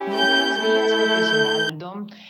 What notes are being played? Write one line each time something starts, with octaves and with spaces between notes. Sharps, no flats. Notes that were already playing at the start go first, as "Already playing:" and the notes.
Already playing: C#4 E4 G4
G6
A3 E4 A4 G6